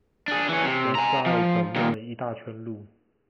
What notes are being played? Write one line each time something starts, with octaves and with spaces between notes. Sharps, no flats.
D4 G#4
E3 C#4
C3
G#5 A#5
F3
A#2 D#3